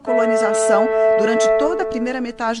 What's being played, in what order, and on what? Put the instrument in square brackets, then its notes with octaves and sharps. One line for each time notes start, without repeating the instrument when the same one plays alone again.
[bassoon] A3 [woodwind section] E5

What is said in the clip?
colonização durante toda a primeira metade